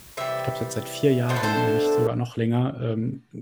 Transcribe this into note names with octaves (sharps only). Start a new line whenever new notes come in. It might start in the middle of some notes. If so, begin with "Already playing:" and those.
C3 E3 G3 E5
B2 A3 D4 C5
B4
A4 C5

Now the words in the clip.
ich glaube seit, seit vier Jahren, wenn nicht sogar noch länger, ähm,